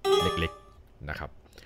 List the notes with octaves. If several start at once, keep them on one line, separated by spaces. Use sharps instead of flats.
G4
G#4
D5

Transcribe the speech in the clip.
เล็กๆนะครับ